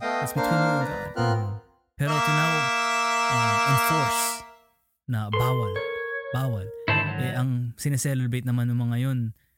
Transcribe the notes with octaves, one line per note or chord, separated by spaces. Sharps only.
A3 B3 D#5 F5 G5 D#6
A#3 D4 A#4 C5 F5 F6
B4 D5 A#5
B3 C4 F4 A#4 F6 F#6
A#3 E5
A4 B4 C6
A#4 C#5
G#2 D3 D#3 E4 C5 A5
F#3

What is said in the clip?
That's between you and God. Mhm. Pero to now um, enforce na bawal, bawal, eh ang sineselebrate naman ng mga yun,